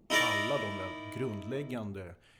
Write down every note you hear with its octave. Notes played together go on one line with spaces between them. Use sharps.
D#4 E4 A#4 D5 A#5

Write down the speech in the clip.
alla de väl grundläggande